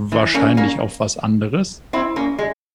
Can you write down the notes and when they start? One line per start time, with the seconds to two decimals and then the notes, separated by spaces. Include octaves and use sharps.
0.12 E3
0.34 A#3 C#4
0.57 A#3 C#4
1.93 C4 E4
2.16 A#3 C#4
2.39 G#3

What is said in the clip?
wahrscheinlich auf was anderes.